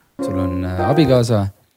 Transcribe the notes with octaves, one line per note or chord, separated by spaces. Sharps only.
C#4 F4 C5
F4 A#4 D#5 G5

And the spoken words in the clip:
sul on äh, abikaasa.